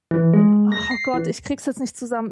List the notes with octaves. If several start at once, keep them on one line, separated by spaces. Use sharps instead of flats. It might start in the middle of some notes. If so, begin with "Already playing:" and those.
E3
G#3
A#6
C7
E3